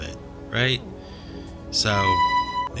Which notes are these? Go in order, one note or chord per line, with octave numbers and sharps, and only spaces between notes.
B5